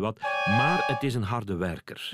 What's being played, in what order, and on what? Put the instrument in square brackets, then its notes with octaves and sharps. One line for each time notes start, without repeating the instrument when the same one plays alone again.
[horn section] C#5 D5 G5 G#5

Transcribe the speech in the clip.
wat. Maar het is een harde werker.